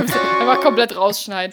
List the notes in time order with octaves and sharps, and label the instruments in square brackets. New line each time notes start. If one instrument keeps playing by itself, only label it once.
[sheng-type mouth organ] C#4 D5 [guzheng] F4 F#4 [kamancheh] C#6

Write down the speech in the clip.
Einfach komplett rausschneiden.